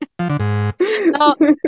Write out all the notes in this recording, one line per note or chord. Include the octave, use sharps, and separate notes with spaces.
F3
D3
G#2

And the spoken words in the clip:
No,